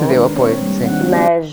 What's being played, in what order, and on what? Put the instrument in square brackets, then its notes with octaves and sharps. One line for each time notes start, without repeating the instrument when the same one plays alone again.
[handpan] D#3 G#3 D4 A#4 B4
C4 C#5
G3 A#3
D#3 A#3 C4 D4 F#5
A3 B3 F#4
F#3 B3 C4 F4 G4 D5